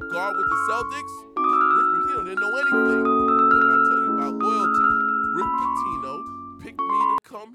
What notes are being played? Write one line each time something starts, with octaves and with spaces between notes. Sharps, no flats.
C#4 E4 A4 F6
F6
E6
E6
F6
C#6
C6
C#6
C4 D#4 F#4 D6
D#6
E6
F6
E6
F6
F6
A#3 C#4 F#4 A4
D#6
E6
E6
F6
F6
E6
A3 C#4 E4 G#4
D#6
D#6
E6
F6
E6
F6
E6
F6
E6
A#3 C#4 F4 B5
C6
C#6
D6
C#4 F4 A4 C#6
C6
B5